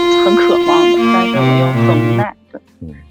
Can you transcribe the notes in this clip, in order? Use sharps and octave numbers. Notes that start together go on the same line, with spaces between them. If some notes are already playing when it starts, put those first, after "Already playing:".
Already playing: F4
F4
A#3
C3
A#2